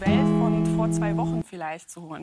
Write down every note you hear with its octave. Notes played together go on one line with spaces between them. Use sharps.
E3 G#3